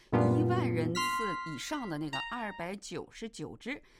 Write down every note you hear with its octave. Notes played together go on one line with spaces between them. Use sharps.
F#2 A#2 G3 B3 D4 F4
C6 F6 B6
A#5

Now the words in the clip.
一万人次以上的那个二百九十九支